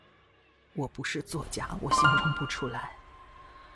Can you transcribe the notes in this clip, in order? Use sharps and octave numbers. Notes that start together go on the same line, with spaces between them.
C6
D6
F6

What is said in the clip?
我不是作家，我形容不出来。